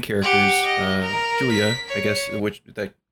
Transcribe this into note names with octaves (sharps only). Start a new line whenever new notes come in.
G4 F#5
D#5
A#4
B6
C#5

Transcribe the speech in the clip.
characters, uh, Julia, I guess, which that